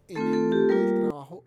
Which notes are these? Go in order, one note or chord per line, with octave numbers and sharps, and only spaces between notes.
A3 C4 F4 A4
A4
G4
G3 A#3 F4 A#4